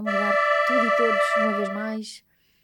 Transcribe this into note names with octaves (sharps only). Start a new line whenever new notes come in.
D5 E5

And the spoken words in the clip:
mudar tudo e todos uma vez mais,